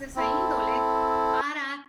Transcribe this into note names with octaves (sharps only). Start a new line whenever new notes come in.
C4 E4 A4